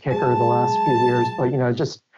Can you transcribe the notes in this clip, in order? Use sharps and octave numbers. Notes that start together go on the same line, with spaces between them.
F#3 G#3 A5